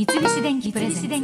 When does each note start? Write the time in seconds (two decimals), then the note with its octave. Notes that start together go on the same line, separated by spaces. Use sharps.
0.08 C5
0.17 C#5
0.25 A#4